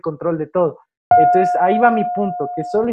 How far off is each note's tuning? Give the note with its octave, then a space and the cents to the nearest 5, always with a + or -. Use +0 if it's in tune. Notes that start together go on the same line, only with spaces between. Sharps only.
F5 +40